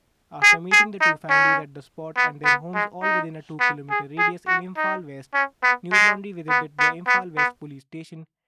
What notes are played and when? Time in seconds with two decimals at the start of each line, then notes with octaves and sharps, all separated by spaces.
0.43 G#4
0.72 G#4
1.01 D#4
1.30 C#4
2.17 B3
2.45 B3
2.75 G#3
3.03 D#4
3.61 B3
3.91 G#4
4.18 G#4
4.48 F#4
4.77 D#4
5.34 C#4
5.63 B3
5.93 G#3
6.50 B3
6.80 B3
7.08 B3
7.37 B3